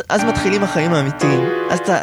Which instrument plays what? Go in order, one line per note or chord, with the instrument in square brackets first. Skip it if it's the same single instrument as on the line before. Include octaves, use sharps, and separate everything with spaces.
[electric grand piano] B1 D4 G5 G6 D7
E3 F4 F#4 G#4 B4 D5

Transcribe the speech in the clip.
אז מתחילים החיים האמיתיים. אז אתה,